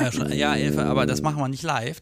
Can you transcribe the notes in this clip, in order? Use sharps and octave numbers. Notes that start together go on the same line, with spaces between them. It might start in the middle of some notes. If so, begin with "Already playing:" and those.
D2